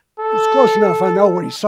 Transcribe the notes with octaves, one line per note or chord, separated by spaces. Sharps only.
A4